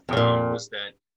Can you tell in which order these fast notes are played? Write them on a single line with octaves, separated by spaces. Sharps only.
F2 C#3 A#2